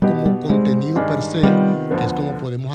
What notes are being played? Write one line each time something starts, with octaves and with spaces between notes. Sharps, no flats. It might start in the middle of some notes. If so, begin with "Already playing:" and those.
B2 G3 B3 D#4 G4
G3
G#2 G3 G#3 C4
G2 D#3 G#3 D4 G#4
C3 D#3 G3 B3 F4
D2 D3 F3 B3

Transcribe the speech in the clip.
como contenido per se, que es como podemos